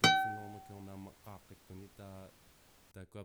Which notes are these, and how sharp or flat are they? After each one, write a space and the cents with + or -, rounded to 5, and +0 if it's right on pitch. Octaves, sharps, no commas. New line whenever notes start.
G5 -40